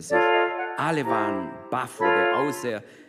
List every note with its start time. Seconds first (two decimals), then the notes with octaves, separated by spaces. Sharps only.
0.09 F4 A4 C#5 D5
0.34 D#5
0.57 F#5
0.81 A5
1.04 E4 G4 C5 A#5
1.99 F4 A4 C#5 B5
2.31 C6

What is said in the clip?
sich. Alle waren baff oder außer